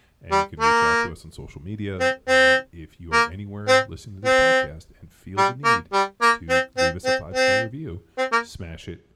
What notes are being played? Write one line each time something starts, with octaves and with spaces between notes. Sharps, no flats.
G3
A#3
C4
C4
A#3
C4
C4
G3
A#3
G3
A#3
C4
C4
C4
C4
C4
A#3